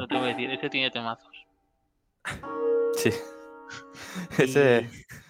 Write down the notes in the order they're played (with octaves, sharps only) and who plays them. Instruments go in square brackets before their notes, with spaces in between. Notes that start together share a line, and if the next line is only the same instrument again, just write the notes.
[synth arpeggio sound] D4 G4 A#4 E5 G5
[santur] C#4 D#4 A#4